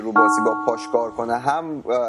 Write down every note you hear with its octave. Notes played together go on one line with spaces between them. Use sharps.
D#4 F#5 A5 C#6 F6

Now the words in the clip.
رو بازی با پاش کار کنه. هم